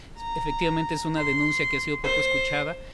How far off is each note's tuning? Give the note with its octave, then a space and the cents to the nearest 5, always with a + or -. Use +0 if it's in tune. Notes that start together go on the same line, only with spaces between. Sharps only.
A#5 -10
C6 -10
C5 +10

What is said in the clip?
Efectivamente es una denuncia que ha sido poco escuchada